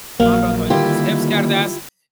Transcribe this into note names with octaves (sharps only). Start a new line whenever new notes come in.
A#1 F#3 A#3 F5
D3 D#3 G3 E4 F4 G4